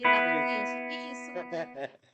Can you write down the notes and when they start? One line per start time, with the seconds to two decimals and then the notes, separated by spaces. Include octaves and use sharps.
0.05 B3 E4 B4